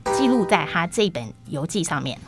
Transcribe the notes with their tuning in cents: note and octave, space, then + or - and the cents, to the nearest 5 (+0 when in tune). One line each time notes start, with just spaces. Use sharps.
D#4 +0 G4 +0 B4 +0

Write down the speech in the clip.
记录在他这本游记上面。